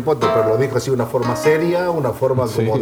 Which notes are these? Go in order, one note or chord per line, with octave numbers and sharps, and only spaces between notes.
A3 A#3 C4 E4 A4
C#4 D#4
G#4 A#4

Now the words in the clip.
Potter, pero lo dijo así de una forma seria, una forma como Sí.